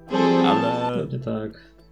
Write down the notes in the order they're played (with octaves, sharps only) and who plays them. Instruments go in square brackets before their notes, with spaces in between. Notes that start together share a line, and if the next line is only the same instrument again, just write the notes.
[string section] F3 G3 C4 G#4 A4 C5
A5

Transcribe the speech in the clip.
Ale Pewnie tak.